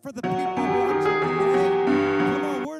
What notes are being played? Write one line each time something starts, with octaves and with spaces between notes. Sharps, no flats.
F#3 F#4
F#4
F#2
G4
G4
D#3 G#4
G#4
E2 G#4
G4
F#3
G2
F#3